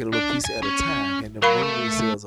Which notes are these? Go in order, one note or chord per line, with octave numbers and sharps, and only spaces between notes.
D4
G#5
C#4
F#3 A#4 F5 B5
A3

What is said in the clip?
it a little piece at a time, and the memory cells